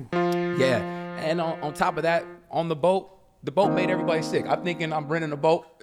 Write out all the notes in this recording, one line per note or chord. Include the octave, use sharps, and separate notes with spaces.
F3 F4
D#3 A#3 C4 D#4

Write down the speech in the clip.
yeah, and on, on top of that, on the boat, the boat made everybody sick. I'm thinking I'm renting a boat.